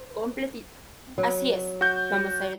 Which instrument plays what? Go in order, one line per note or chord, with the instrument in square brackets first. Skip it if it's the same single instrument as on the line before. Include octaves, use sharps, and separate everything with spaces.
[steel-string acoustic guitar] F#3
[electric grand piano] F#4 G6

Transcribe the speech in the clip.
completita. Así es, vamos a ir